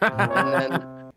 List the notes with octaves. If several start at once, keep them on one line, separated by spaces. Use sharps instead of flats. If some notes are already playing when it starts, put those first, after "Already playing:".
C3
A#2
C#5
C3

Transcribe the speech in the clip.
and then,